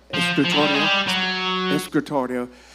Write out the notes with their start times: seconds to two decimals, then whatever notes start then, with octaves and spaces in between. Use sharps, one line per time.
0.14 F3
0.44 F3
0.52 F#3
0.60 G3
0.74 G#3
0.84 G3
1.07 F#3